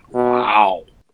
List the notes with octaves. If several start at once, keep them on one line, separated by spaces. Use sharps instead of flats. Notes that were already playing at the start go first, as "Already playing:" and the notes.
B2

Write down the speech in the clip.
Wow.